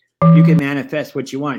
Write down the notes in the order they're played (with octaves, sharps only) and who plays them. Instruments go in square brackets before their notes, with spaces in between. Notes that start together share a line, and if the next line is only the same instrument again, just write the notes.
[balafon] E3